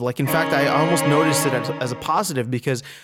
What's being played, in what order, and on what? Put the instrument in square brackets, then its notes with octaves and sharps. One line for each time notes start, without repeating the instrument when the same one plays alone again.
[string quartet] D#3 C#4 A#4